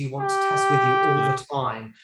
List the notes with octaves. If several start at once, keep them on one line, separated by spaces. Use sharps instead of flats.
G4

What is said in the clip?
you want to test with you that's all good. the time.